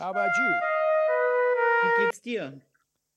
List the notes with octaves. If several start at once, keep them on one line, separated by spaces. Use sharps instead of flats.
F5
D#5
B4
A#4